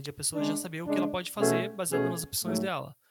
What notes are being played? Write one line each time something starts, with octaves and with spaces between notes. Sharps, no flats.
C#3 G#3 D4
C#3 G#3 D4
B2 A3 C#4 G#4
B2 A3 C#4 G#4
G#2 F#3 A3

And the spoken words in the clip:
De a pessoa já saber o que ela pode fazer baseada nas opções dela.